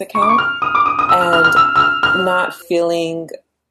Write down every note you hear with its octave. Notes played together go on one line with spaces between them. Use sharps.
C#6
D6
C#6
F6
D#6
D6
D#6
D#6
E6
F6
F6
F6
E6
E6
F6
F6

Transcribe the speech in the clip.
account and not feeling